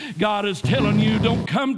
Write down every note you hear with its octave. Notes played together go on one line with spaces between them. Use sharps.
A1 B2
D#2 D#3 B3 C#4
B2 D#3 G#3
F#1
D#2 A2 E3 G3